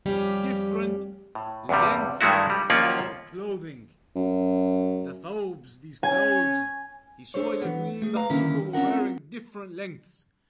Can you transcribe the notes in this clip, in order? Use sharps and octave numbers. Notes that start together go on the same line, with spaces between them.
F2 G3 C#4 G4
A2
E2 G2 C3 G3
G2 D#3 G#3 A3 E4 F#4
G3
D#2 F3 A#3 C#4 F4 D5
F#2
C#4 G#5
D4 A4 C5 C#5
E3 B3
A3 G#4
B4 F5 A#5
D3 D#3 G3 A#3 C#4 E4
C4 C#4 F4 A#4 F#5